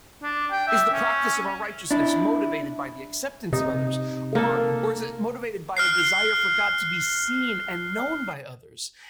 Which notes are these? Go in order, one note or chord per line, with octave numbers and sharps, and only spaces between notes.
D4
G5
E5
C#4
D4 E4
C3 D#4
A#3 A4
F6 F#6 C7